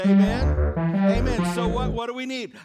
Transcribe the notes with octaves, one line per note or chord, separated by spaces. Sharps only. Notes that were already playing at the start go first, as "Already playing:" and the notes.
G3
G1
D2
D2
E3
G3
F1
F3
G#1